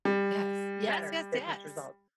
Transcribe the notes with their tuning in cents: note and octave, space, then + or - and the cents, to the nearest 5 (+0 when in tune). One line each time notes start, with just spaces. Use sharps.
G3 +20